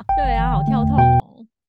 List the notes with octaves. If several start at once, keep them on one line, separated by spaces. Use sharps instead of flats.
G1 G5
G1
E3
D3
A3
E2
B2 G5